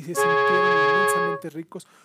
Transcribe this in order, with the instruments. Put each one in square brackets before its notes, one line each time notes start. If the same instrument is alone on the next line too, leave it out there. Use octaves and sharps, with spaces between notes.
[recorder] G#4 [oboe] C#5